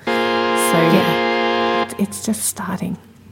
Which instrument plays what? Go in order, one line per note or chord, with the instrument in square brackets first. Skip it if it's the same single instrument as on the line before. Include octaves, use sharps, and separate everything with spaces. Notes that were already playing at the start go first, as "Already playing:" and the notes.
[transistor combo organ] A#3 F4 G#4 C5